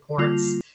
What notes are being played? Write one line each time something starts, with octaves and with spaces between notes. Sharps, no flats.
D3 G3 A#3 F4